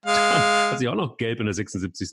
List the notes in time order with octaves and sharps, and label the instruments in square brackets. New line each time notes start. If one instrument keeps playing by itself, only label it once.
[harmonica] G#3 F5